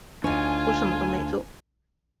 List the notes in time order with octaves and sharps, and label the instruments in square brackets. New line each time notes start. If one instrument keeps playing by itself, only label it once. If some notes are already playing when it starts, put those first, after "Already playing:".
[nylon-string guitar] D2 D#4 C#5 [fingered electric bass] D4 [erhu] F4 [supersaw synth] G#5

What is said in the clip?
：“我什么都没做。”